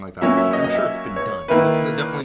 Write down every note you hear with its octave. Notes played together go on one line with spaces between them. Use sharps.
F#3 A#3 C#4 E5
E5
D#5
D#5
E5
C#5
D#3 A#3 E4 B4